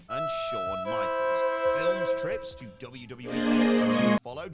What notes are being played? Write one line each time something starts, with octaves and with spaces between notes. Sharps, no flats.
E5
E4 C5
A#3 D4 G#4 C5 D5 D#5
A#2 G#3 D#5 G#5 C6 C#6